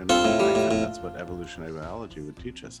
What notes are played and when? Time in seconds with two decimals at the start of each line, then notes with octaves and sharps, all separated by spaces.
0.09 C4 F4 A4
0.25 A2
0.40 G3
0.55 A2
0.71 A2